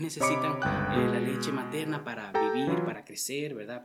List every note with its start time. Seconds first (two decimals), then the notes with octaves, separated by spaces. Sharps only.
0.20 C3 C#5 D#5 B5 D6 C#7
0.62 G1 C#2 G5 F#6
0.96 B2 G#3
2.34 G4 A4 G5 A#5
2.67 E3 F#3 E4 F4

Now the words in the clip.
necesitan eh, la leche materna para vivir, para crecer, ¿verdad?